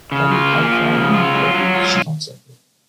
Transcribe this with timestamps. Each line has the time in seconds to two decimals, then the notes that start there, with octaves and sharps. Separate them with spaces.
0.12 C#3
0.32 F4
0.52 A#3
0.73 F3
0.93 C#3
1.14 F4
1.33 F#3
1.54 F#3
1.74 F4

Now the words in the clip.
投入开发，嗯，投入系统整合，